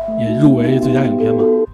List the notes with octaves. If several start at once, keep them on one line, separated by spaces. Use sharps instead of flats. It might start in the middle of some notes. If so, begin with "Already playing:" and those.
Already playing: E5
A3
D#4 F#4
B3
D#4 G4
B3
D#4 G4
B3 A4
D#4 F#4 A4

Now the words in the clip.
也入围最佳影片嘛，